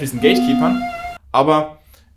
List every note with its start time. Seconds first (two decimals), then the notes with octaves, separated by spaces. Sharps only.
0.20 B3 F5